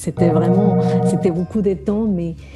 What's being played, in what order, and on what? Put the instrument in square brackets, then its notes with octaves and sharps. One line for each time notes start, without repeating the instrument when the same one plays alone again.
[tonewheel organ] B2 F3 F#3 A#4 D#5 F#5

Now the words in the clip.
C'était vraiment, c'était beaucoup de temps, mais